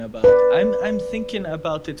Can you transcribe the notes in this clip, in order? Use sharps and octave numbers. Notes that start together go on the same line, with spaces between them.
B4 D5